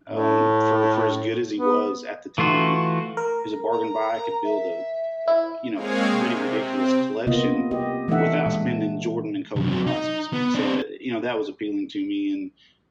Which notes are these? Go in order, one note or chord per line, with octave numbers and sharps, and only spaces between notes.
A2
B3
E3 A3 F4 F#4
A#4
A#5
E5
E4
G#3 A#3 C4 G#4 C#5 F5
C3
C4
C3 A#3 B3 F4 D#5
G4 D#5
E3 A3 D4 D#4 E5 F#5
A#2 G#3
C#2 F#2
C3 F#3
D#4
B3
C4 D4